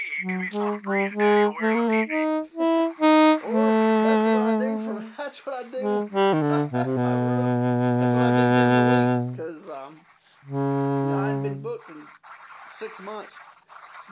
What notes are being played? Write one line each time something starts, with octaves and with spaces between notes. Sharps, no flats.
F#3
G#3
G3
G#3
A3
A#3
A3
D#4
E4
D#4
A3
G#3
G3
D#3
D3
B2
C3
B2
C#3